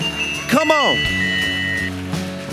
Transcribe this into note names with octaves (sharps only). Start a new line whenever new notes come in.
F7
E7
B6
F#7
A#6